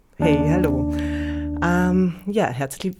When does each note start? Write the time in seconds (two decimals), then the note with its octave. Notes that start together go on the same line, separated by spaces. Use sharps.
0.20 D#2 D4